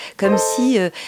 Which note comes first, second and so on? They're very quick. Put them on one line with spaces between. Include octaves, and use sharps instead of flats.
C5 D#5 A4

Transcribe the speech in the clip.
Comme si euh,